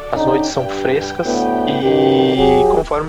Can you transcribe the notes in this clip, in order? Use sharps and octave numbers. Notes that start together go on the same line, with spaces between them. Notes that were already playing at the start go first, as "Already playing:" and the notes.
D3 C#4 D#4
G2
D2 A2 B3
B1 D#3 G4
F#3 G4 G#4